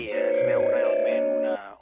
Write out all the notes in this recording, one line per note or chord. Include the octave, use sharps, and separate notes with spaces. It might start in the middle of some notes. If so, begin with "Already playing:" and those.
C5
A#3 D#4 F#4 B4 C#5
C#5
C5 D5
C#5 D#5
D5 E5
A#3 D4 F#4 C#5 D#5